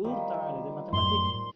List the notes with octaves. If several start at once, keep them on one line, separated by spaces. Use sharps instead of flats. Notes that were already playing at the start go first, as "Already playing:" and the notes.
D#3 F3 G3
F#2 A2 C6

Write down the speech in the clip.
Urteile der Mathematik